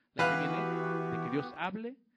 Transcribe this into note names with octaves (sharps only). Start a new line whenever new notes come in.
E3 B3 F#4 G4 B4 F5 F#6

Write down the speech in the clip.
La fe viene de que Dios hable